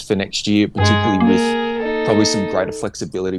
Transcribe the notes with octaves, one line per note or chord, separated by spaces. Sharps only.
G2 G#3 G#4
A#3 G#4 A#4
D#4 A4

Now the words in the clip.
for next year, particularly with probably some greater flexibility